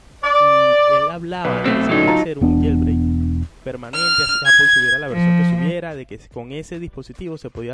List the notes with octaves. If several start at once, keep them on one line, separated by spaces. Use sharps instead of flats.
D5
B1 B4
A3 C4
A2 D3 F#3 C#4 D#4
F4 A5 A#5
E1 B3 D4
F6
G#6
F3